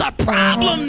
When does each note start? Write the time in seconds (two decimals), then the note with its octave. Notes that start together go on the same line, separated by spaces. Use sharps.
0.27 A3
0.34 G3
0.55 A#3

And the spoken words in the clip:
a problem